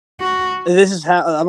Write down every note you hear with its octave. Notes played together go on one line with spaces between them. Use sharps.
F#4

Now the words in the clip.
this is how I'm.